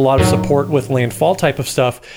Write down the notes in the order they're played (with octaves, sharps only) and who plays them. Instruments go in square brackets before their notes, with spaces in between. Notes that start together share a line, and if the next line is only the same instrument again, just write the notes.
[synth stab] F#2 A2 D#3 F#3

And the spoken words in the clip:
lot of support with landfall type of stuff.